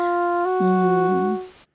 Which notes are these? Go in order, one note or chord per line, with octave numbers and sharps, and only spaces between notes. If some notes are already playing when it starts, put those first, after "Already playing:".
Already playing: F4
F#4